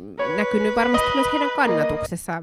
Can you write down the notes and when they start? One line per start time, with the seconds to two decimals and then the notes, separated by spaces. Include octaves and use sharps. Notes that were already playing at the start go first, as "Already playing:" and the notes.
0.19 B4 C#5
0.94 D#5
1.65 A#3 D#5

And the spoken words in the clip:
näkynyt varmasti myös heidän kannatuksessa.